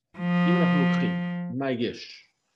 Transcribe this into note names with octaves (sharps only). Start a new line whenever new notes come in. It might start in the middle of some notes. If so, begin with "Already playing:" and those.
F3